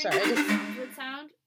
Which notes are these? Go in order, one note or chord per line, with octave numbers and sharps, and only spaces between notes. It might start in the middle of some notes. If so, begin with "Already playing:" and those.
G4
D#4
D4
G#3